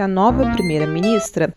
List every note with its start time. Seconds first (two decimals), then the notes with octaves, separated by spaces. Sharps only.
0.30 C2
0.43 A#3
0.58 C7
0.80 G4
1.03 E5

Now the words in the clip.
a nova primeira-ministra,